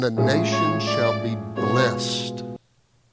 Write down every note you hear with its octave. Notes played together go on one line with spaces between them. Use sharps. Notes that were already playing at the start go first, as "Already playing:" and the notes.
A2 F3 G#3 C#4 G#4
C#5
D5
B2 G#3 B3 F4 C#5